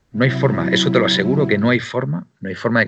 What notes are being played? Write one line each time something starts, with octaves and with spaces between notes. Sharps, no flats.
C3 F#3 E4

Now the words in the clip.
No hay forma, eso te lo aseguro que no hay forma, no hay forma de